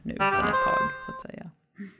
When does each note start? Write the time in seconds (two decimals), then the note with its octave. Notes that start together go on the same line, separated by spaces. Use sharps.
0.20 G3
0.31 G4
0.42 G#3
0.53 C5